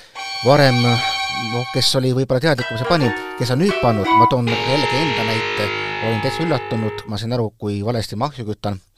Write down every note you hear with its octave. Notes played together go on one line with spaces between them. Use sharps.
G5 C#6
E5 B5 G6
A#3 G5
D#4 F#4 A#4 A5
F#4 G4 E5
E4 F#5 B5 C#6
G#4 A#4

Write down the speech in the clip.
varem noh, kes oli võib-olla teadlikum, see pani, kes on nüüd pannud, ma toon aga jällegi enda näite, olin täitsa üllatunud, ma sain aru, kui valesti ma ahju kütan,